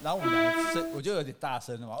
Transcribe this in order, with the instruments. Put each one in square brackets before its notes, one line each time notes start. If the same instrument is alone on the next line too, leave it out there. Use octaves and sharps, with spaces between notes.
[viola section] E4